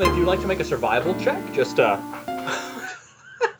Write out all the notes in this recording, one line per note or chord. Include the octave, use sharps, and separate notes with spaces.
D2 G#3 A#3 D#4 F4 C6
A#2 G3 A3 A#3 D4 D#4
C4 F#4 F5